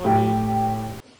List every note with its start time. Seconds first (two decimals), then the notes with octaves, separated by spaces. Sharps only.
0.05 A2 G4